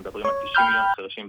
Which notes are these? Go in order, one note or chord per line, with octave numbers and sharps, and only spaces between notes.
C#5
G5 B5 F6 G6